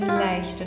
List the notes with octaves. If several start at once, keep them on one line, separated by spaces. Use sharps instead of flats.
G4
F4
E4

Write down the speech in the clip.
leichter.